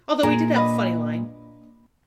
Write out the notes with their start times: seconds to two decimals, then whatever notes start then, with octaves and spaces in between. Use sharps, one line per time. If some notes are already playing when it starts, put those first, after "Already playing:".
0.23 A#2 G#4 A#4
0.53 D4 B4 D#5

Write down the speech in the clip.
Although he did have a funny line.